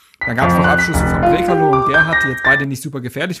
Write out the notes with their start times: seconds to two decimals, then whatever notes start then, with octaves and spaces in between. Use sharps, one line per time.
0.21 B6
0.41 F2
0.64 F#6
0.79 B6
0.94 F1
1.23 F4
1.48 G4
1.73 D6
1.94 G6
2.13 A#6
2.45 A6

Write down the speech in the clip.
dann gab es noch Abschlüsse von Brekalo und Gerhard, die jetzt beide nicht super gefährlich